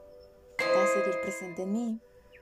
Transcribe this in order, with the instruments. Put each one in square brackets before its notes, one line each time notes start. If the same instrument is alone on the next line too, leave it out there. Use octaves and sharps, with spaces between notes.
[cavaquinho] E4 C5 D#5 [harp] C7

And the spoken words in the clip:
Va a seguir presente en mí.